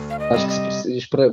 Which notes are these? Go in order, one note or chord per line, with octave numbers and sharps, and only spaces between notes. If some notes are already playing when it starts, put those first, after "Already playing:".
Already playing: D2
F5
D#5
C3 G3
D#5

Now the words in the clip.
Acho que se,